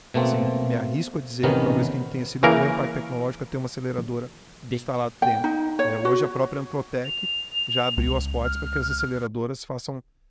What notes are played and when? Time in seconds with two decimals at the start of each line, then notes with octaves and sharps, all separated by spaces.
0.14 B2 A3 A#3 C4
1.43 A1 C3 D#3 B3 C#4 A#4
2.43 C#3 E3 A#3 A#4
5.22 G5
5.44 D#4
5.79 C#5
6.05 F#4
7.05 F7
7.97 C#2
8.45 F6